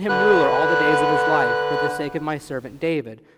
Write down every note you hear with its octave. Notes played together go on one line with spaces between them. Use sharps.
D3 B4 F#6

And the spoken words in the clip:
him ruler all the days of his life for the sake of my servant David,